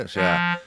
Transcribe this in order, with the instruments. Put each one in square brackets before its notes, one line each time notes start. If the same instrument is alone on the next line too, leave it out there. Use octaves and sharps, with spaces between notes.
[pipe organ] F3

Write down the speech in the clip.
O sea,